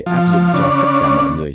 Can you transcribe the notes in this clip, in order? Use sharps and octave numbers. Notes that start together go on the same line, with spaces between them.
F3
C#3 D4